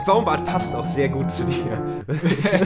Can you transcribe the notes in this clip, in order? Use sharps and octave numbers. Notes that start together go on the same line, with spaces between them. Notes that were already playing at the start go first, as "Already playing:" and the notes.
Already playing: G#5
F2
F3
F2 F#5
D3
F2
F2
F2
F3
F3
D3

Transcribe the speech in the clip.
Baumbart passt auch sehr gut zu dir.